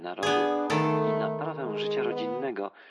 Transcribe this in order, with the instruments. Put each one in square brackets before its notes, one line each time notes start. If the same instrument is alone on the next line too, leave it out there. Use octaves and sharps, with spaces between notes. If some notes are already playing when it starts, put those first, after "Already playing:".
[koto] B3 G#4 [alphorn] D4
[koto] D#3 A4 [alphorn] A3
[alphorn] G#3
B3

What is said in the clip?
narodu i naprawę życia rodzinnego